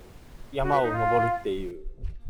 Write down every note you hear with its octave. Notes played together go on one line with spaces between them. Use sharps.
F#4
B4
D#4
F4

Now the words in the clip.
山を登るっていう